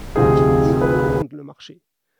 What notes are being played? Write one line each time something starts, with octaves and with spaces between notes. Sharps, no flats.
D2 C3 F3 C4 D#4 G#4
G#4
B4